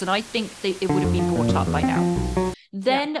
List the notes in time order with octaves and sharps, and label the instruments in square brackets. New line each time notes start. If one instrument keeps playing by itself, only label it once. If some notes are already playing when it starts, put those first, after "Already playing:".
[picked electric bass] D3
F2
F3
A#2
F#2
E2
C4
F3
B1
F#3